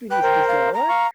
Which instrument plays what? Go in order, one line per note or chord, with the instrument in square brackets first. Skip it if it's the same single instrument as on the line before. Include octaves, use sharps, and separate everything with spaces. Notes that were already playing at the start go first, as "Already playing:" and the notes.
[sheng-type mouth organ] B4 F#6 [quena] G5
[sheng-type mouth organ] A#4 C5
[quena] F5
A#5
[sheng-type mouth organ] F5 C#6